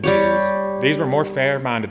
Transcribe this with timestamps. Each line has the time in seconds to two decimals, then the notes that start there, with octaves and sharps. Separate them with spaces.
0.03 G3 G4 C#5